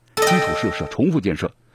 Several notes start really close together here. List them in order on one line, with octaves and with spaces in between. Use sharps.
A4 D#5 G5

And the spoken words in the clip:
基础设施重复建设，